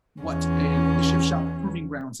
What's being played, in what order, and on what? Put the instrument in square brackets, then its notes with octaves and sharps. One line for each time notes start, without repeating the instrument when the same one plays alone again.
[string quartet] E2 C#4